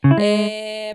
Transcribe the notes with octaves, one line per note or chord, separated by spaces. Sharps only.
C#3
E4
G#3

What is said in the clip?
é...